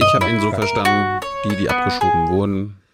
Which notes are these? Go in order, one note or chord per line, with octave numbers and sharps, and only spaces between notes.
D#5
E4
A#4
F#4
C#5
C#5
B3
G#4